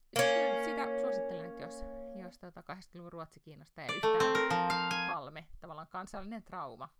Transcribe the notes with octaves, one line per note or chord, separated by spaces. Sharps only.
A#3 C#4
D5
A3
C4
A#4
F3
F5
G#5